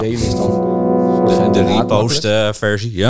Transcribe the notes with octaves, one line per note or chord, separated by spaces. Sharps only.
G#2 B2 F#3 G#3 B3 F4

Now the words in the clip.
delen is dan soort De, van de daarna het repost makkelijkst. eh, versie, ja.